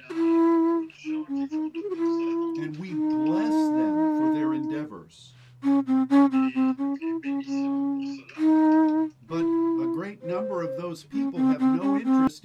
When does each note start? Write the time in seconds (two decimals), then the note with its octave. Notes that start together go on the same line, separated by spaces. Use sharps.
0.10 F#4
0.13 E4
1.05 D#4
1.28 C#4
1.51 D#4
1.74 E4
1.82 G#4
1.90 F#4
1.97 E4
2.89 D#4
5.63 C#4
5.87 C4
6.10 C#4
6.32 C4
6.55 C4
6.78 C#4
7.01 E4
7.24 C#4
7.46 C#4
8.38 D#4
9.29 E4
10.22 C5
11.13 C#4
11.36 C4
11.59 C4
11.81 C#4
12.04 C4